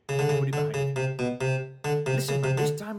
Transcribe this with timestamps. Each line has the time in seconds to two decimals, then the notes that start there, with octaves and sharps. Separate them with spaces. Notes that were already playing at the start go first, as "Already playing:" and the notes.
0.09 C#3
0.19 D3
0.29 C#3
0.53 D3
0.74 C#3
0.96 C3
1.19 B2
1.41 C3
1.85 D3
2.06 C3
2.29 C#3
2.44 C3
2.58 D3